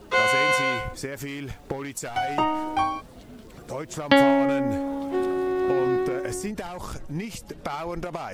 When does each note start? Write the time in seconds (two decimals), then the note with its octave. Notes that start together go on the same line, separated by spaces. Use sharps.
0.11 C5 F#5
2.16 F#5
2.38 D#4 A#5
2.77 G5 C#6
4.11 C#4
5.11 F#4